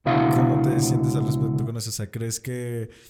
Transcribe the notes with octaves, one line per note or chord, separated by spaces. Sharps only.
C#2 B2 D3 E4 F#4 F5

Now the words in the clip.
¿Cómo te sientes al respecto con eso? O sea, ¿crees que,